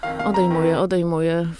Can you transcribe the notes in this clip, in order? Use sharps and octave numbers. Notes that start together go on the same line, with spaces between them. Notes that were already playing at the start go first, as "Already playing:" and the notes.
F2 D#3 F5
F5
A#5
F2 D#3